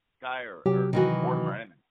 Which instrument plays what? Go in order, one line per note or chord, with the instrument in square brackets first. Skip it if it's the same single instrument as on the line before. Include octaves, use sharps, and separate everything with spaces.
[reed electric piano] C3 F#3 [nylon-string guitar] G4
[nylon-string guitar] D#3 E3 F#4